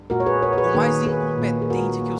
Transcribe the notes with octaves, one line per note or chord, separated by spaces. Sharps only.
A#2 G#3 F#4 A#4
C#5
G#4 B4
A#4 C#5
C#5
G#4 B4
D#3 A#3 G#4 B4
G#4 B4
A#2 A#3
G#4
F#4 A#4
A#3